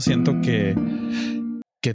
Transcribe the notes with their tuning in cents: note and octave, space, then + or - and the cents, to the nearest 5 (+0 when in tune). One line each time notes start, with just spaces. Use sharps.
E3 +40 G#3 +0 B3 +0
A#3 +0 D4 +0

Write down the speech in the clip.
siento que, que